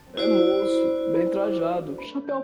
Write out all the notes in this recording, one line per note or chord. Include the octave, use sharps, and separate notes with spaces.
E4 F#4 C5 D5